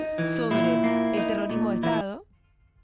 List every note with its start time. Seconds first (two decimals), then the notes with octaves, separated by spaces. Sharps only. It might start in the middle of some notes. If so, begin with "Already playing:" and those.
Already playing: D#4
0.18 E3
0.51 A#2 E4
0.84 A#3
1.17 D#4
1.49 A#2
1.83 E3 E4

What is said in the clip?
sobre el terrorismo de Estado,